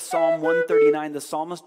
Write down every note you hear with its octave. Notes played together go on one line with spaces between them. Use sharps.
F#5
E5
B4
A4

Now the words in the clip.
Psalm 139, the psalmist